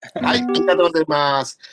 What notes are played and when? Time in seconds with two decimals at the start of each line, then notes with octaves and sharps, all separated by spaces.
0.21 B3
0.49 G4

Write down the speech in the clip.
はい、ありがとうございます。